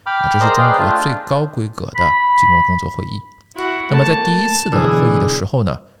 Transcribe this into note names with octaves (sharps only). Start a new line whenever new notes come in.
G5 B5 D6 F6
G#4 A#4 C5 D5 D#5 A#5
G#4 B4 D5 D#5 F5 G5
A3 D4 F4
B5
E4 F#4
A3 A#3 A5
B1 D3 E3 G#4